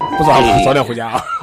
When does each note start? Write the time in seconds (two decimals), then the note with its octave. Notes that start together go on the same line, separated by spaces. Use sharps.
0.01 B5
0.13 G5
0.24 A#5
0.36 G5
0.48 F5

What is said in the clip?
不早哎早点回家啊！